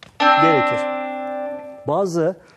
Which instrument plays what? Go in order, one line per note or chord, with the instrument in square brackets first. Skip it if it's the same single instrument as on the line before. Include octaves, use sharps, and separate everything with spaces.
[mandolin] C4 D4